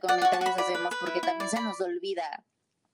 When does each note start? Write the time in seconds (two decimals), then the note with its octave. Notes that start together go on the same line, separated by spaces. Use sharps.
0.08 D5 F#5
0.22 F#5
0.25 F#4
0.33 A5
0.41 F#4 B5
0.58 D5 B5
0.74 B4
0.91 B4
1.06 E4
1.23 E4
1.40 D5
1.56 D5 B5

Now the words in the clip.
comentarios hacemos, porque también se nos olvida